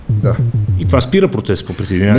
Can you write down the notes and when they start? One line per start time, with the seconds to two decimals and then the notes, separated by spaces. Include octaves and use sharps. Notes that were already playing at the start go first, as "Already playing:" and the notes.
0.09 G#2
0.23 A#2
0.39 A#2
0.54 G#2
0.68 F#2
0.84 F2